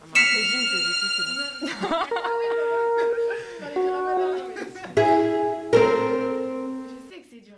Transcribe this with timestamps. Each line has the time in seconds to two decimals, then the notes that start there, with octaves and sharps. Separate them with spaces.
0.15 F6 B6 C#7 E7
2.11 A#4
3.76 F#4
4.97 E4 G#4
5.73 C4 A4 A#4